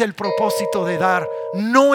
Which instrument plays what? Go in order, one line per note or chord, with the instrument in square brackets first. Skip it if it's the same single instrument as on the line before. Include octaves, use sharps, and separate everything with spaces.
[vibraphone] A#4 C5 C#5 D#5 A#5 B5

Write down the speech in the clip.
el propósito de dar. No